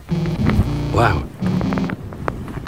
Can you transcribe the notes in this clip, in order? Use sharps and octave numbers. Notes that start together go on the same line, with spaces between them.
A1 D#3 F3
B2 D3 G#3 A#3
A#1 D3
A2 D3 F3 F#3
A1 F3 G3 C4